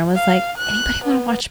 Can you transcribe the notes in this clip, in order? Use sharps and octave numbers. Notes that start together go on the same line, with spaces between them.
F5
F#6
B3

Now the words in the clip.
and was like, "Anybody want to watch